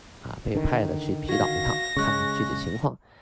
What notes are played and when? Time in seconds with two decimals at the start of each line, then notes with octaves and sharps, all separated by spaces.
0.55 D3 D#3
1.29 F#4 F5 A#6
1.97 C#3 G#3 C#6 F#6